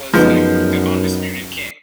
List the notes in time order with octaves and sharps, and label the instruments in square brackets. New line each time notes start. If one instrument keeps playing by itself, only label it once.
[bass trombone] F#2 [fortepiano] F3 [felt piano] G#3 B3 D#4